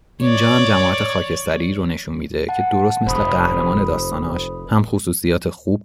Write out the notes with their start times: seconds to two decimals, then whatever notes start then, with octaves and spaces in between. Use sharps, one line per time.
0.22 C#5 D5
2.49 F#5 A5
3.07 F1 C5 B5 D#6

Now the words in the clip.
اینجا هم جماعت خاکستری رو نشون میده که درست مثل قهرمان داستاناش هم خصوصیات خوب